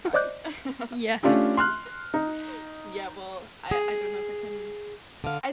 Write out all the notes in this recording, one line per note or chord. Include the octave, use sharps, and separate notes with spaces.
C5 D5 D#5 D6 F#6 G6
A3 C#4 D4 F4 G4
C6 F6 F#6
D#4
G#4
D3 F5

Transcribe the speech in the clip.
five yeah. Yeah, well, I I don't know if I can. I